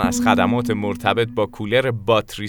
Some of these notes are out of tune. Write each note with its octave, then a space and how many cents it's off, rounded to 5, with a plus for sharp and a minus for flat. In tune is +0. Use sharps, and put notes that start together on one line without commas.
B3 -30